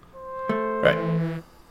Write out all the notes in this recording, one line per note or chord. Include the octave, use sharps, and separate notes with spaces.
C5
A3
E3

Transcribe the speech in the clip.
Right.